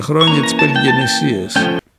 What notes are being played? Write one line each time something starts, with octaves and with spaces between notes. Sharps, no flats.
C#6
E3 A#3 C#4 A#5
A#5
A5
G5
A5
G5
F3 A3 C#4 G5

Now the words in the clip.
χρόνια της παλιγενεσίας.